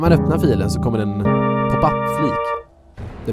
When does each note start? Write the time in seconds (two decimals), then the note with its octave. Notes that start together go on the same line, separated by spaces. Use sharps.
0.06 E2 G#2 C#3 G3
1.25 C3 G#3 A#4 D5